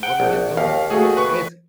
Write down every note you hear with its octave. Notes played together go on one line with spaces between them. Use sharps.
F#5 G5
A#1
D#2 F5
A3 F#4 G#4
B4 C#6